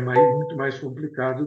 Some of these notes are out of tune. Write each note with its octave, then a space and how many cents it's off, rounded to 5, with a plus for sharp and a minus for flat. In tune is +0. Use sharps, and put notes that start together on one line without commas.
B4 +0 A5 +0